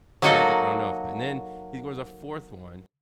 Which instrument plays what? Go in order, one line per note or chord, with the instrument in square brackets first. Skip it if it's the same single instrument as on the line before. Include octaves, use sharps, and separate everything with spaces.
[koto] F#3 A#3 D#4 F#4 A4 D#5